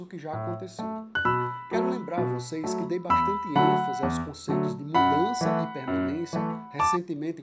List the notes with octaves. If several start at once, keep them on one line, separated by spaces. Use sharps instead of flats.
A2
A3
F#6
B2 B5 E6
F#3 A3
B2
F#3 A3
E2 B5 E6
D3 F#3 A3 F#5 B5
E2
D3 F#3 A3
F#2 F#5 B5
E3 A3
F#2
E3 A3
A5 D6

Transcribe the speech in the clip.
o que já aconteceu. Quero lembrar a vocês que dei bastante ênfase aos conceitos de mudança e permanência recentemente